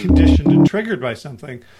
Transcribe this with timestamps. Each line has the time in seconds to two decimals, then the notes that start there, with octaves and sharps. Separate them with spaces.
0.09 D#2 C4 D4
0.46 D3 F#3 D4 E4